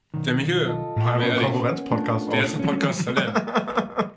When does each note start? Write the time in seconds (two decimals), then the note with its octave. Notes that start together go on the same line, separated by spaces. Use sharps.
0.14 B1 D#3
0.66 F4 A4 D#5
1.23 A#3 B3 C#4
1.90 A3 D4 F4
2.59 C#4